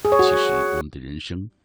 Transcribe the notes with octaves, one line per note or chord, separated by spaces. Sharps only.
G#4
C#5
F#4